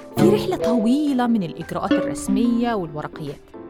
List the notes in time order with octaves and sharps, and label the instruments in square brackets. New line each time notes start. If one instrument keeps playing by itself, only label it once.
[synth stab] A#2 D3 G#3 [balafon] F4 A4 C#5
[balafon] B4 E5
[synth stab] D4 C#5
[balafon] C4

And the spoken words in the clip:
في رحلة طويلة من الإجراءات الرسمية والورقيات